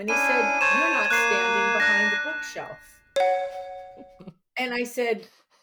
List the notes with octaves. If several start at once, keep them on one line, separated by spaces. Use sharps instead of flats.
C#4 D4 E4 D#7
C5 C#5 A5 G#6 E7
A#3 F#6 C7
D4 F#6 A#6
C#5 F#5